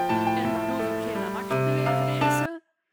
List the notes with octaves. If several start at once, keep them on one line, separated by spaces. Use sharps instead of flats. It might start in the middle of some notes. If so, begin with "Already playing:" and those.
Already playing: F3 G5
A2 A5
G5
A2 E5
A3
G3
C3
C3 F5
D4 A5